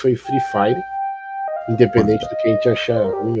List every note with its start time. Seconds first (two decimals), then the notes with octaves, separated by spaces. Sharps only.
0.24 G5
0.91 G5
1.48 D#5
1.56 F5
2.23 D#5
2.88 D5
2.97 C5
3.04 A#4
3.13 G4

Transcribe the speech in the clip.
foi Free Fire, independente do que a gente achar ruim